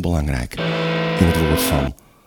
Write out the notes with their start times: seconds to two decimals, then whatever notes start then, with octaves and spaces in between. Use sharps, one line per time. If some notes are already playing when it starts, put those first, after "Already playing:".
0.58 E3 A3 D#4 G4 B4 C#5
1.50 C4 E5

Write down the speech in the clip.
belangrijk in het woord van